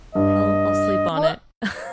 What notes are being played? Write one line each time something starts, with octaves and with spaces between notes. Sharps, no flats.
G2 D#5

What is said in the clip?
I'll I'll sleep on Well, it.